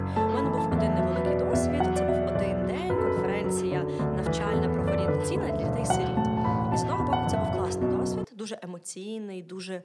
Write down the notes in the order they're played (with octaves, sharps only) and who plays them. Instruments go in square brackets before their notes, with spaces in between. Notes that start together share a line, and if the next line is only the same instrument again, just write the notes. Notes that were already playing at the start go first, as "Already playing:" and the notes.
Already playing: [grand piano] F#1
A3 A5
B5
E3
A5
E2
E5
F#3 E5
B4
B2 D5
E2 E5
E5
F#3 F#5
D5
B2 E5
B1 D5
F#3
F#2 B4
A4
B4
F#1 A4
F#3
D3
D2
E3 B4
A4
E2
B4
F#1
D5
A4
D3 B4
D2
E5
E1
F#3 F#5
A2 A5
A5
A1 B5
B2 A5
B5
E2
F#5
F#1
E5
F#3
B2